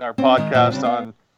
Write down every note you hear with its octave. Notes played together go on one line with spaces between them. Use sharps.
C4 C#4 C5
D#3 G#3 D#5
F#2 A#2 D#3 C5 E5 G5
C#3 G3 C4 D4
B3 F5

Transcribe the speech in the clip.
our podcast on,